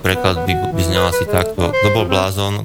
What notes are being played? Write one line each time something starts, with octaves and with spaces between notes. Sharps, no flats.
B3
B3
F#4
E3
B4
B4
G#3
A3
D4
C5
F3
C4